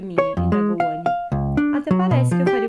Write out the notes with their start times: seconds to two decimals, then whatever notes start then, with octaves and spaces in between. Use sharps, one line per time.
0.18 C#5
0.37 F2
0.52 G#3
0.80 F5
1.06 F5
1.32 C#2
1.57 D4
1.91 F#3
2.11 B2
2.31 F3
2.47 G4